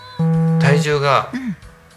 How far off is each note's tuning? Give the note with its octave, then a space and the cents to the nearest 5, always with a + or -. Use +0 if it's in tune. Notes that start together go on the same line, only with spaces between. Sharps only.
E3 -20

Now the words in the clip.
体重が、うん。